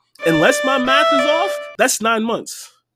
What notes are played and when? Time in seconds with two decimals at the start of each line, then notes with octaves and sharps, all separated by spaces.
0.21 D5
0.87 E5
1.20 D5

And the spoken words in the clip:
Unless my math is off, that's nine months.